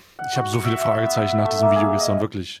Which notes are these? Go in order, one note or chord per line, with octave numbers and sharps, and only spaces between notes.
F#5
F#4
C#6
E5
B5
B3
E5
A3
A#3
G#4
D#5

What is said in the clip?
ich habe so viele Fragezeichen nach diesem Video gestern, wirklich.